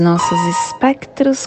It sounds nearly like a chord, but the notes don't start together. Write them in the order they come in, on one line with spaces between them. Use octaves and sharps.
D#6 B5 A#5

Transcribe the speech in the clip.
nossos espectros